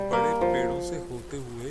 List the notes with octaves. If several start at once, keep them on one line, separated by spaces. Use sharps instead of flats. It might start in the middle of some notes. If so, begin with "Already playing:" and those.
Already playing: G3
A#3
F3